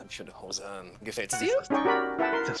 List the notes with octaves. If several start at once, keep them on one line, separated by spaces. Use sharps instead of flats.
F#5
C#4 D#4 G#4 D5 G5 C#6
F#4 G4 A#4 D5 B5
E4 B4 E5 F#5 G5 A5
A#4 C6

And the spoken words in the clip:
habe ich für eine Hose an? Gefällt sie dir? Was ist das